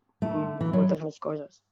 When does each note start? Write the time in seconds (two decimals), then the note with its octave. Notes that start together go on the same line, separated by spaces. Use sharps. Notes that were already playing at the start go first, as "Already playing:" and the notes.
0.22 A3
0.61 E3
0.73 F#3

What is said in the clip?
moltes més coses.